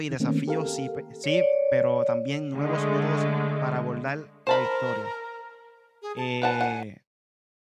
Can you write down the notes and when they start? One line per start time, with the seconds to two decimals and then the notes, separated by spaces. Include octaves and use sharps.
0.20 D#3 A3 A#3 C4 C#4
0.48 G4 A4 A#4 F5
1.24 C#5 D5
2.55 D3 G#3 A3
4.47 A#4 C5 A5 B5
6.02 G#4
6.18 A5
6.42 B4 F#5 G#5 A5
6.61 F#5